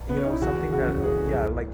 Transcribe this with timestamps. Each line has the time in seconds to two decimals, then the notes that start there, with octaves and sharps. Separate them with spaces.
0.09 B3
0.17 C#4
0.26 D#4
0.33 E4
0.42 E2 F#4
0.72 C#3 F#4
1.03 C#3 G#4